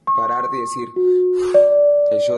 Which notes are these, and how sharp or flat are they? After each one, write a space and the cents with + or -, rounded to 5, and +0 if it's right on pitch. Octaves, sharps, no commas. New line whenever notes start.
C#6 -40
F#4 -30
D5 -10